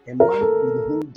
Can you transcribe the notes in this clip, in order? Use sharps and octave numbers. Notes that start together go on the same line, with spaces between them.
A#4
A4